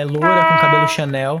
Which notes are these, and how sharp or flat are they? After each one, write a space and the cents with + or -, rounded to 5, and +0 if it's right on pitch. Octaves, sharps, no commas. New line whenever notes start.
E4 -30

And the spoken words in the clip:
é loura, com cabelo Chanel.